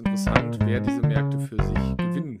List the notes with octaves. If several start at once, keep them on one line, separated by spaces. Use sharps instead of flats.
G3
A1
A#2
G#2
G#2
C#4
D3
C#3
F#1
C2
F3